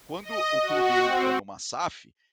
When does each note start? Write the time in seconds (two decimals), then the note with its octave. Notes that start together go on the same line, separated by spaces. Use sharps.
0.22 D#5
0.62 F#4
1.01 C4